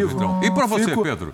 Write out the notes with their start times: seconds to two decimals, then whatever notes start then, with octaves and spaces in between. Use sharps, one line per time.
0.16 F#3